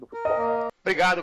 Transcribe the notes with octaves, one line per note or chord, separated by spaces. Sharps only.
A#4
D#5
A#3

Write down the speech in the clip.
do futebol. Obrigado,